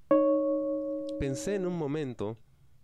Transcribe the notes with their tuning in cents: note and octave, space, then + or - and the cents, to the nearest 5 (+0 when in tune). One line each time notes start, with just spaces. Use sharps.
D#4 -20 C#5 +0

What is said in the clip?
pensé en un momento